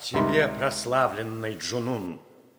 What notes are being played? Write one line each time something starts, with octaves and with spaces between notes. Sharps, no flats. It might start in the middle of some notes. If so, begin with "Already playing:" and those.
C#2 C3 G3 D#4 B5 C6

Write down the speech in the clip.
тебе, прославленный Джунун.